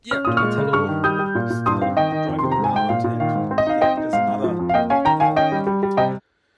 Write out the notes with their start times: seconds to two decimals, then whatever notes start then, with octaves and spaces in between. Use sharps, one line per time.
0.11 C#4 F6
0.25 A#2 D#6
0.37 C#6 F6
0.42 G#3
0.58 C#3
0.73 G2 C#6 F6
0.88 D#3
1.04 G3 D#6 G6
1.19 G3
1.35 A#2
1.50 A#2
1.66 G2 C6 D#6
1.81 C4 F5
1.97 D#3 D#5 G5
2.12 D#3
2.28 F2
2.39 C3 C6
2.51 A#5
2.58 G#2
2.64 G#5
2.73 G#2 G5
2.89 A#2 F5
3.04 A#2
3.20 D#3 F5
3.36 G#2
3.51 C4
3.58 D#5
3.67 D#4 F5
3.81 C4 D#5 G5
3.97 D#4
4.13 G#2 F5
4.28 G#2
4.44 F3
4.59 F2
4.69 F5
4.74 A#3 D#5 G5
4.90 C#4 F5 G#5
5.05 D#3 G5 A#5
5.20 D#3 F5 G#5
5.36 C#4 D#5 G5
5.52 G3
5.67 G3
5.83 G3
5.97 C3 D#5 G5